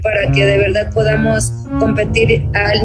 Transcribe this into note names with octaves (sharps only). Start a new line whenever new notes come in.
C#3
G#2
D3
A#2
C#4
A1
A1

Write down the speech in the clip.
para que de verdad podamos competir al